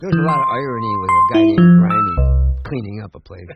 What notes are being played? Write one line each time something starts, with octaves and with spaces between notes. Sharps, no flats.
E3
C6
C6
E4
F3
E6
C2